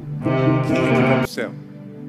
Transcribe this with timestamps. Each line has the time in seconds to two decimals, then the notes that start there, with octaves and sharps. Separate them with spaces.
0.25 C3 D#3
0.47 D#3
0.69 C3 D#3
0.91 A#3